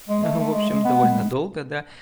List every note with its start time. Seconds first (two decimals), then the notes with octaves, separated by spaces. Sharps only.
0.09 G#3
0.24 A3
0.40 A3
0.55 G#3
0.70 G#3
0.85 B3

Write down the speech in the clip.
в общем, довольно mm-hmm. долго, да.